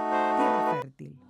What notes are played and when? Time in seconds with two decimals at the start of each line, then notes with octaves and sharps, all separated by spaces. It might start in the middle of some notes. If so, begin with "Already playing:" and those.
Already playing: A3 D#4 F#4
0.12 C5
0.39 B4
0.66 B4